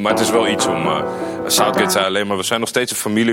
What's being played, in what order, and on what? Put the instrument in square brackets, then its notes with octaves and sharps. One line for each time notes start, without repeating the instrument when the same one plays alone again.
[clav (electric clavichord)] F#2 A2 [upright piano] E4
[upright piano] E4
[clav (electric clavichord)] F#2
[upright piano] B4
[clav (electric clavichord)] A2 C3
[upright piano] E4
F#3
B4
E4
B3
[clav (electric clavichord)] C3 E3 [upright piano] F#3
[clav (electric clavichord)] E3 G3 [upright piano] F#3